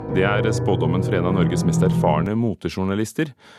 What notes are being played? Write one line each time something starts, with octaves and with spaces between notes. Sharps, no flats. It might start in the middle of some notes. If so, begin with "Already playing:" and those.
Already playing: G#1 B3
C#2
B2
G2
G2
G#1
D#3
F2
F2
E2
F3
F3
B1
G#3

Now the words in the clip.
Det er spådommen for en av Norges mest erfarne motejournalister.